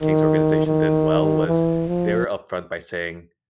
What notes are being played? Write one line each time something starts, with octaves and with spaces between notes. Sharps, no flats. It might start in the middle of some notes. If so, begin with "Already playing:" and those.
Already playing: D#3
D#3
E3
F3